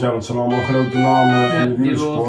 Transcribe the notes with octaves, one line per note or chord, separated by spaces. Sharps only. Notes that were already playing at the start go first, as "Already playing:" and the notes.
G4
F#5
D#5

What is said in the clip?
Ja, dat zijn allemaal grote namen ja in de wil wielersport.